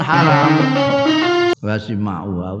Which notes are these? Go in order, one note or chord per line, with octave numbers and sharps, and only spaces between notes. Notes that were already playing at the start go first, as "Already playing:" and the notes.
C#3
D#3
C#3
D#3
C4
C#4
C#4
D#4
F4